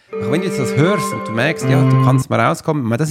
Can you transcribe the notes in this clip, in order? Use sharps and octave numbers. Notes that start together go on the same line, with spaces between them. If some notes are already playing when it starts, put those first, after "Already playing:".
G3 A4
A4
A4
C6
C5
A4
C3 A4
C6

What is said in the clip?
auch wenn du jetzt das hörst und du merkst, ja, du kannst mal rauskommen, das